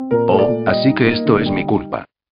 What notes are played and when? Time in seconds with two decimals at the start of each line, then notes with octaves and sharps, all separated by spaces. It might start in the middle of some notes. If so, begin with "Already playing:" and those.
Already playing: C4
0.11 A#2 A#4
0.30 A3
0.39 D5
0.48 A#2
0.68 G3 D#5
0.87 D#4
1.07 A#3
1.26 D3
1.46 G3
1.64 D#4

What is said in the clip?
Oh, así que esto es mi culpa.